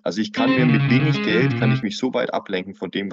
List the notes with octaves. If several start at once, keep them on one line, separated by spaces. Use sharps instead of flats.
C4
C4
D#3
C#3
C#3
C3
C#3
G#3
F3
C#3
A#2
C3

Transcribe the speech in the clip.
Also ich kann mir mit wenig Geld, kann ich mich so weit ablenken von dem,